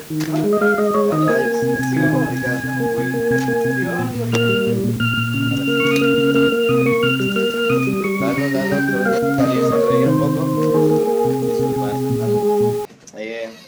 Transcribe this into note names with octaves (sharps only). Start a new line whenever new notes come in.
D#3
D#3
G#3
D#5
G#3 F5
G#3 D#5
G#3 C#5
D#3 D#5
A#3 G#5
A#3
C3
C3
D#3 G#5
C3
C3
C3
C3
A#3
C3
A#3
C3 G#5
A#3
C3
F3
A#2
A#2
A#3 F6
G3
A#2
A#2
A#2 F6
A#2
C#3
C#3
A#3
C#3 C#6
D#6
A#3 F6
C#3
A#3 F6
A#3
C3 D#6
A#3 C#6
C3 F6
G3 F6
A#3 F6
A#3
C3 D#6
G3
G3 C#6
C#3
C#3 A#5
G3
C#3 G5
G3
A#3 F5
C#3
C3 D#5
A#3
A#3 C#5
C3
D#3 C5
C3
D#3
A#3
D#3 G#4
A#3
A#3
C3
A#3
C3
C3
C3
A#2
G#3
G#3
A#2